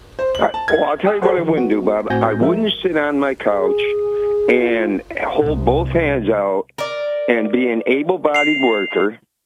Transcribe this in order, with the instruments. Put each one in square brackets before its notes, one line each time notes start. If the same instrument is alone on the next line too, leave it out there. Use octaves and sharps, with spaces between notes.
[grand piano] C5
F#7
A5
G#6
[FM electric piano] G5 G#5 D#6 E6 F#6
G#4 A4 C5 C#5 F#5 C6
D#3 F3
B3 F#4
A2 C4 F#4 G#5 G6 A#6
F3 G#3 A#4 E5
[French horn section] G#4
F4
[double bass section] C2
[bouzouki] A#4 D5
[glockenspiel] C7 F7